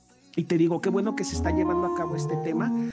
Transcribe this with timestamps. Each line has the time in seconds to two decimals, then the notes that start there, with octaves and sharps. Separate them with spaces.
0.79 A#3
1.03 C#4
1.31 E2
1.44 D#4
1.64 F4
2.10 D3
2.28 D#3
2.49 A#3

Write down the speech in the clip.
Y te digo, qué bueno que se está llevando a cabo este tema.